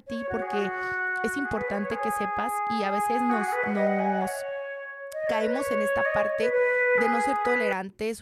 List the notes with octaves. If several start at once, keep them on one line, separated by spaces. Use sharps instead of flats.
C#5
C#5
F#4
G#4
F#4
G#4
B4
C#5
C#5
G#4
G#4
F#4
G#4
B4
F#5
D#5
F#5
G#5
F#5
C#5
D#5
C#5
B4
C#5
D#5
C#5
B4
B4
G#4
B4